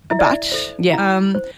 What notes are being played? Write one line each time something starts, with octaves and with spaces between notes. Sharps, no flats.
E4 E5
D5
E5
A4 C5
E4
C5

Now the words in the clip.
batch. Yeah. Um,